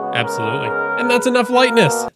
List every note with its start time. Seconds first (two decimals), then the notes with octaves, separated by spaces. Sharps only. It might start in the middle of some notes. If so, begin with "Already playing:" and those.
Already playing: C#3 G#3 B3 F#4
0.23 A#4
0.66 A#4
1.09 B4
1.52 B2 A#3 A#4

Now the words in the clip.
Absolutely. And that's enough lightness.